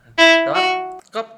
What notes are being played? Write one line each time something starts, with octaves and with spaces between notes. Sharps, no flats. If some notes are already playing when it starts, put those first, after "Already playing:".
E4
F#4